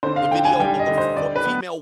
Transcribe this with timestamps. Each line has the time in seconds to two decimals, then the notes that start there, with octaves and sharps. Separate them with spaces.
0.03 D3 C5
0.16 F5
0.31 D3 G5
0.45 G#5
0.60 G3 G5
0.79 D#5
0.88 D3
0.98 C5
1.17 D3 D5
1.36 B4
1.46 B3